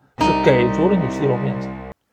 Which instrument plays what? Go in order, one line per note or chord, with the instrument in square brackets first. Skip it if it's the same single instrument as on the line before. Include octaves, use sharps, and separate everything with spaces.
[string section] C2 [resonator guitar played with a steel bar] D#4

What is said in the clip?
是给足了你 C 罗面子。